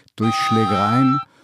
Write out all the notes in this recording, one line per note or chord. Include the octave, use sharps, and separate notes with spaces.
G5 D#6
E6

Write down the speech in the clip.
durch Schlägereien.